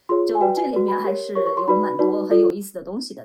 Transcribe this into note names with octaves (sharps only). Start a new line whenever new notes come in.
F4 G#4 C#5 C6
G#5
F#4 B4 D5 G5
G#5
F#4 B4 D5
B5
G4 A#4 C#5
G4 A#4 C#5 C#6
C#6
C6
D#4 F#4 B4 D5 B5
D#4 F#4 B4 D5
F4 A4 D5